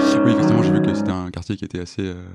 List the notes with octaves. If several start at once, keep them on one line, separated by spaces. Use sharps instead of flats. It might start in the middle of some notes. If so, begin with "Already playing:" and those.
Already playing: G#2 C#4 D#4
D#3 F#3
G#2